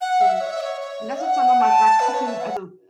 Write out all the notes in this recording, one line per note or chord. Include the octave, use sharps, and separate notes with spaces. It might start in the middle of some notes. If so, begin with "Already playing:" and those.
F#5
E5
C#5
E5
C#5
C#5
F#5
A5
B4
C#5
E5
F#5